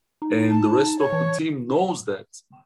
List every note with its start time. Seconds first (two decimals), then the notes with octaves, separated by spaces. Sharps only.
0.22 D#4
0.49 A5
0.99 C#5
1.12 E3